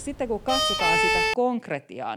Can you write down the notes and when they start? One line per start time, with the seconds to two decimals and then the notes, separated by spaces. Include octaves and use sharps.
0.50 D#5
0.81 A4